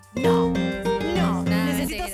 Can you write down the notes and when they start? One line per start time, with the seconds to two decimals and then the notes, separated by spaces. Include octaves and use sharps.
0.17 C5
0.24 F2 A#4
0.55 G3 C5
0.85 G3 A#4
1.00 G#4
1.15 F2 G4
1.46 F2 C5